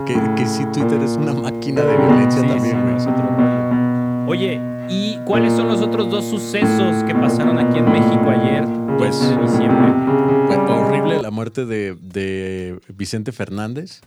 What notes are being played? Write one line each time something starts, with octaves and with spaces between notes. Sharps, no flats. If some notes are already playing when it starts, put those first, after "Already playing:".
Already playing: C#3
A2
A#2
D3
C#3
C3
B2
B2
C3
B2
B2
A#2
A2
B2
A#2
B2
B2
A#2
A2
A#2
A2
A#2
C#3
B2
A#2
A2
C3
B2
C3
C#3
C#3
G3
G#3